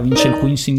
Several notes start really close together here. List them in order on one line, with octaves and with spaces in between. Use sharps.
A#4 D#4 D5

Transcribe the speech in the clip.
vince il Queens in